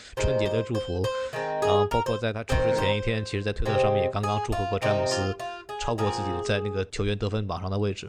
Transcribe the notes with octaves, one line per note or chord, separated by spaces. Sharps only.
C3 D#3 G#3 C5
C5
C5
C5
D#3 G#3 C4
G#4
A#4
C5
D#3 C4 C5
C5
C3 G#3 C4
G#4
F4
C3 D#3 C4 D#4
F4
F4
G#4
A#2 F3 C4 G#4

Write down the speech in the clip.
春节的祝福。然后包括在他出事前一天，其实，在推特上面也刚刚祝贺过詹姆斯超过自己的在那个球员得分榜上的位置。